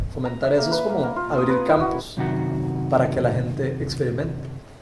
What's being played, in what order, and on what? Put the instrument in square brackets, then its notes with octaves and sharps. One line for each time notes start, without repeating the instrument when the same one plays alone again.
[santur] A#5
E5
A#3
B4
A#3
A#3
F4
D#6
B4
E4
F#4
[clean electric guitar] F#2 C3 D#3 F#4 F#5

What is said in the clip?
fomentar eso, es como abrir campos para que la gente experimente